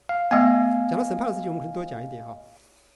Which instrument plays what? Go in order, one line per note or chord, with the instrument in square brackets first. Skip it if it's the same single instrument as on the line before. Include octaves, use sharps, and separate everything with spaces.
[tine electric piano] F5
[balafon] A3 B3 [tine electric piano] D#5 F5 G#5